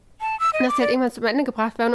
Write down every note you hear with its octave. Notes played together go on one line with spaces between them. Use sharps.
A5
E6
D#5
D6
D5